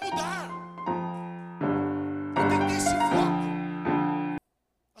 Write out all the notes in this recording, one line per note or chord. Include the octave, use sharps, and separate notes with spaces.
G5
F2 F3 A#5
C6
C6
F2 F3 A#5
G1 G2 D3
G1 G2 D3 A#5
A#5
G5
F5
A#5
F2 D3 F3 G5
F2 D3 F3